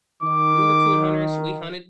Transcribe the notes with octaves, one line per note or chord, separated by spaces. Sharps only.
D#3 D6